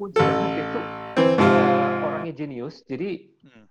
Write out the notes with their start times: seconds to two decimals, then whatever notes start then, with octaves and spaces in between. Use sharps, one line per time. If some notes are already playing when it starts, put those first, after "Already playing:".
0.16 A1 A4
1.17 E3 C4
1.38 G#2 C3 F3 F4